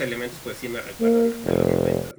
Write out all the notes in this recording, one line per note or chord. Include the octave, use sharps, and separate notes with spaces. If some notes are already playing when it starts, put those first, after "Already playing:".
A#3
F1